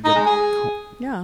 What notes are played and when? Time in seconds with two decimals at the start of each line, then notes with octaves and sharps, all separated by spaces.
0.05 D#4
0.15 G#3
0.26 G#4